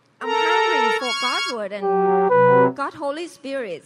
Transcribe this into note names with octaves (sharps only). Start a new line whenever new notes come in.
A4 A#4 A#5
C#6 F6 G#6
F#3 G4
C3 F#3 B4